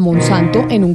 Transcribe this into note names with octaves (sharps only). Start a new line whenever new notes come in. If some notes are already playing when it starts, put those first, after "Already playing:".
B2 D#3 F3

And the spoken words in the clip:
Monsanto en un